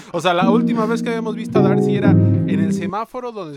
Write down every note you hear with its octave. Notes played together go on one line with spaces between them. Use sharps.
F3 A#3 B3 D#4
C#3 G3 C4 D#4 F#4 G#4
G#2 E3 F#3 C4 D#4
G3